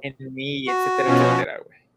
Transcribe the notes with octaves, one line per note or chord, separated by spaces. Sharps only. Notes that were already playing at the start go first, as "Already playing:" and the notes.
F#4
B2 F3 C#4